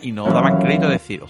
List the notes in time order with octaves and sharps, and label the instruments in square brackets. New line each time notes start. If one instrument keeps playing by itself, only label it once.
[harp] D#2 E3 F#3 C#4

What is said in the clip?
y no daban crédito a decir,